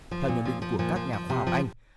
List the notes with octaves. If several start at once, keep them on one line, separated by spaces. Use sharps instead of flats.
F3
A#2
F3
F3
A#2 F3
F3
F3
C3
F3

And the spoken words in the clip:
theo nhận định của các nhà khoa học Anh.